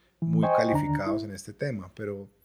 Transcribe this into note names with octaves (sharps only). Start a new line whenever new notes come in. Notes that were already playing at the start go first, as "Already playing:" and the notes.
E3
C5 D#5 G5 G#5 C#6
D#2 D3 D4 A#5
E4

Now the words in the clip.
muy calificados en este tema, pero